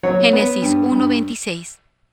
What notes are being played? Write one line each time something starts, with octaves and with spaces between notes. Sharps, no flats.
F#3 C#5
B3
G2
G2